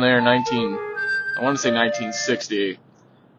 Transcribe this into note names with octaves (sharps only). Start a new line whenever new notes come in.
A5
A#4
D6
G#4
G6
D#6
D5
F5
D5